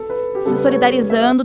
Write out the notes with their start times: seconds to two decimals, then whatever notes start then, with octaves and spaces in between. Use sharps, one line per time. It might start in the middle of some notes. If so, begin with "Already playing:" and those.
Already playing: B3 A4
0.10 B4
0.35 G4
0.45 C#3 G3 B3 A4
0.57 B4
0.69 C#5
1.10 E5